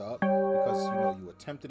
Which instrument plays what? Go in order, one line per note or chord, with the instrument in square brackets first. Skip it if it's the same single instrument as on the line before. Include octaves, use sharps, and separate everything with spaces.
[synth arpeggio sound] G3 C#5 G5